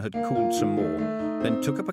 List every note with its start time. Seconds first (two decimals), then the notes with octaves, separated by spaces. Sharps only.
0.14 A#3
0.35 F4
0.56 D#3
0.77 A3
0.98 A3
1.19 D#4
1.40 C4
1.62 D#4